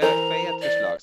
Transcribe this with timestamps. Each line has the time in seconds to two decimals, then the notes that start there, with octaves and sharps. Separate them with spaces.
0.02 E3 A#4 C5 A#5
0.61 D5